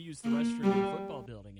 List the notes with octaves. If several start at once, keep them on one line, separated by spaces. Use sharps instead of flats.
A#3
G3